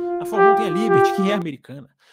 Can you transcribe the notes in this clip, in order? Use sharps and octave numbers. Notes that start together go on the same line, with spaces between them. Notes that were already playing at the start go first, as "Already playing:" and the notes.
Already playing: F4
G4
G4